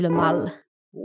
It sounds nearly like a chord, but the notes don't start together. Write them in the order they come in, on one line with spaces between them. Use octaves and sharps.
B4 G#4 D4 G4 D#5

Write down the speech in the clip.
le mal.